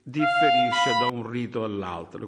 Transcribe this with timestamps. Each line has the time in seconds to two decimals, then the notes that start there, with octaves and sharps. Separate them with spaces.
0.21 F5
0.72 B5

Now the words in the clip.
differisce da un rito all'altro.